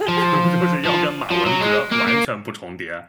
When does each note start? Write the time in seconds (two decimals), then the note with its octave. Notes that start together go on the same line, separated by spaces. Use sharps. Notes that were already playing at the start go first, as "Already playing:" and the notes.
0.08 F3
0.85 F3
1.30 F3
1.46 F#3
1.60 G#3
1.91 A#3
2.07 A#3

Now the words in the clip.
就就是要跟马文革完全不重叠。